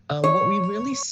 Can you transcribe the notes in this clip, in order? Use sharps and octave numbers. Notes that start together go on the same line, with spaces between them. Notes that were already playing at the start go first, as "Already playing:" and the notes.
C#5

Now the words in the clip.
Um,